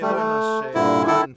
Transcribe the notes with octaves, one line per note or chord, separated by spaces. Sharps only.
G3 A3
A3
G2 A#2 D3 E4
D#3 E4 A4